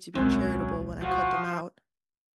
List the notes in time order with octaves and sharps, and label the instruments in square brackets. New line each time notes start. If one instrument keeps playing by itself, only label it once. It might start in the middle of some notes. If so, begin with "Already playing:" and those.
[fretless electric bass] D1 B1 G#3 [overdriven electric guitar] F#2 [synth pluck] C4
[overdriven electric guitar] F3 [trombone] F#4